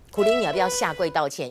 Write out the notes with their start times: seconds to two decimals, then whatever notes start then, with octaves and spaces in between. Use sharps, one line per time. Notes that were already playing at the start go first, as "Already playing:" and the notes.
0.17 E5
0.57 B4